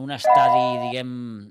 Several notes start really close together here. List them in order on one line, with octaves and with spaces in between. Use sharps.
D#5 F#5 B5 F5